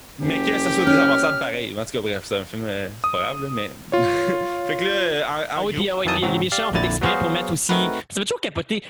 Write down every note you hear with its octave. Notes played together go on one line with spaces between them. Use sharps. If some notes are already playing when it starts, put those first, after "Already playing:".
F#1 G4
C#4 F6
D#6
F4 C#5
F2 D#3 E3 F#3 A5 D#6
G#2 C#3 F#3 C4 F#4
G4 D5 F5
A#1 F2 A#2 D3 E4 A6
F#3 B3 F#4 G#4 C5 F5
A3 C4 D#4 F#4 A#4 B4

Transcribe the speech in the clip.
Mais que ça soit désamorçable pareil. En tout cas, bref, c'est un film, euh, c'est pas grave, là, mais. fait que là, en, en Ah oui, gros- puis, ah oui, puis les méchants ont fait exprès pour mettre aussi. Ça fait toujours capoter.